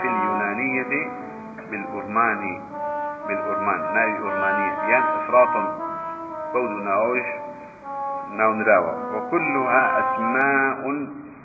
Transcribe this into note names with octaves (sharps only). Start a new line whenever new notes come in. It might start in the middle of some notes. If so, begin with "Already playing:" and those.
Already playing: F#3
B3
A3
C4
C#4
D4
D#4
D#4
D4
D#4
D#4
E4
D#4
D4
C#4
C4
B3
C4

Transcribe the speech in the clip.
في اليونانية بالأرماني بالأرمان ناوي أرمانية يعني إفراط بود ناوش ناو نراوة وكلها أسماء